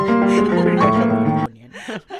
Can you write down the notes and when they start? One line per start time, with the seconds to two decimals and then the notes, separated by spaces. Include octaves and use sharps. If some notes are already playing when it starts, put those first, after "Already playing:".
Already playing: G3 C6
0.08 A#3
0.22 G3
0.37 G#3
0.52 F3
0.66 G#3
0.81 A2 C#6
0.95 A#3
1.10 A2
1.25 D#3